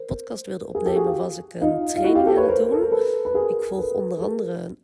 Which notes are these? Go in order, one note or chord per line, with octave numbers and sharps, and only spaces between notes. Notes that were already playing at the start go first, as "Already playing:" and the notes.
Already playing: A#4 C5
G#4 A#4
G4 A4
F#4 G#4
F4 G4
D#4 F4
F4
E4 F#4
F4 G4
G4 A4
B4 C#5
A#4 C5
A4
A#4
A4 B4
B4
G#4 A#4
A#4
A4 B4
A4
G#4 A#4